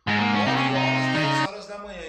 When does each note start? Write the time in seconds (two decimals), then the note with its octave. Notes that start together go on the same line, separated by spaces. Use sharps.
0.07 G#2 G#3
0.17 C4
0.20 A#3
0.34 C#4
0.46 C3 D#4
0.56 C#4
0.75 D#4
1.15 D#3
1.24 C#3